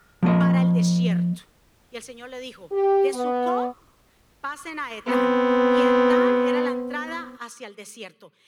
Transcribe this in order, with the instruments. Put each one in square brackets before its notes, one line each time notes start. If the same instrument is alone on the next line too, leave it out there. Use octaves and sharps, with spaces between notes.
[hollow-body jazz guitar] F3 A#3 D#5
[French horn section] G4
B3
[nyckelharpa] B3 C4